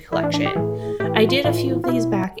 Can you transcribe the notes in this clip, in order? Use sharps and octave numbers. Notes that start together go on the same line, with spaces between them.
A2 E3 E4
D4
D4
G4
A2 E3 G#4
A2 E3 G4
F#4
F4
A2 E3 F4
F4
B2 E4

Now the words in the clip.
collection. I did a few of these back